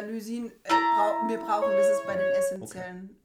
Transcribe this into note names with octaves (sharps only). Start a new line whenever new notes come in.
E4 A5 A#5
C#5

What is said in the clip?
Lysin äh, brau wir brauchen, das ist bei ja. den essentiellen